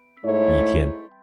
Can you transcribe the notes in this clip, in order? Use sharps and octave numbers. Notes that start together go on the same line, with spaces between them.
G#2 A3 E4 C#5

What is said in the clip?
一天，